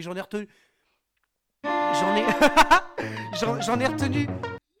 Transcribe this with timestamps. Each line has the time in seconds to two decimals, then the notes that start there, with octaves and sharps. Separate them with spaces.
1.64 D4 F4
3.02 A2
3.17 A#5
3.33 D#5
3.46 C#3
3.60 F5
3.75 A2
3.89 D#4
4.00 G2
4.15 A#2
4.28 F#2
4.43 A#4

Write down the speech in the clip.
j'en ai retenu. J'en ai. j'en ai retenu